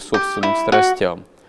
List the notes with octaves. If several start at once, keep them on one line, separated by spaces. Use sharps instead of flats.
G4
E4
F#4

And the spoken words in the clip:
собственным страстям